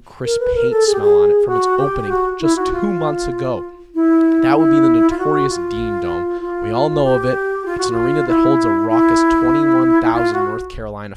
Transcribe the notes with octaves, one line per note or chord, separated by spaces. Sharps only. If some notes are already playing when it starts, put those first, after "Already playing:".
A#4
B4
A#4
A4
G#4
G4
G#4
F#4
G4
F#4
E4
F#4
F4
E4
E4
F4
F#4
F4
F4
G4
F4
F#4
F4
E4
E4
E4
F4
F#4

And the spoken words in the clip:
crisp paint smell on it from its opening just two months ago. That would be the notorious Dean Dome. We all know of it. It's an arena that holds a raucous 21,000 North Carolina